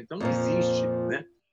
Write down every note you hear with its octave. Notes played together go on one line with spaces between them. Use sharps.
F2 A#2 F3